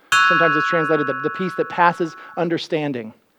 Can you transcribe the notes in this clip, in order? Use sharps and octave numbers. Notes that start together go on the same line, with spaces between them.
C#6 E6 F#6 G#6 D#7 F7